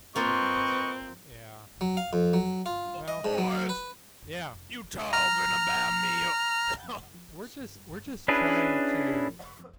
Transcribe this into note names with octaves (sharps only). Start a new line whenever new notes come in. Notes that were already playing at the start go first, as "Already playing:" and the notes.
A#3 C4 F4 B4 D#5 C#6
F#3
F5
F2
F#3
F4
D#5
G#2
F#3
B4
A#5 F6
C#4 D4 E4 G#4 B4